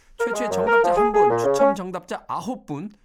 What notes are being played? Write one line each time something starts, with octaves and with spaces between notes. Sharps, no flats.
A#4
G#3
F#2
A#4
F3
G#4
G#4
A#2
C#3
C#4